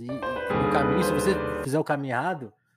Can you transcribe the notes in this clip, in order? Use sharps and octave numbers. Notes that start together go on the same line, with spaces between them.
D5
C5
B4
D#2 D3 G3 G#4
B4
C5
D5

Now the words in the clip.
E, e, e no caminho, se você fizer o caminho errado,